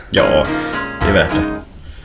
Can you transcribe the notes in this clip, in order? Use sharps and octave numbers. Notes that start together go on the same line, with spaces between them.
G#2 F3 G#3 C#4
C#3 F3 A#3 D#4
A#2 G#3 C#4
F#2 F3 A#3 C#4
F#2 C#3 G#3 D#4